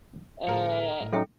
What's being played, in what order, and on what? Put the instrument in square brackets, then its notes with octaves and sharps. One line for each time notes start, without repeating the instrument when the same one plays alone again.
[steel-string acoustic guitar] A2 D3 [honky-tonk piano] G#4 A#4 C#7
[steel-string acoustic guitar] A2
[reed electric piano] F#3 C#4 D#4 [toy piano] A4 E5 G5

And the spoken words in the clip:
é,